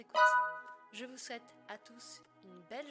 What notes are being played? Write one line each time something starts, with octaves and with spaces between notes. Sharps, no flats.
D#5 B5 D#6 F#6